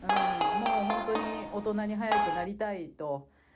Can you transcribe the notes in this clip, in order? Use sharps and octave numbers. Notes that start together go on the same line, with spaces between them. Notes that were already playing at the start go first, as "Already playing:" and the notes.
G#4
G4
G#4
G4
F4
D#4
G#4